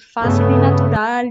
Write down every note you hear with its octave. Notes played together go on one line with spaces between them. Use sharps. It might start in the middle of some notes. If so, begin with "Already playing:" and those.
G2 C#3 A3 B3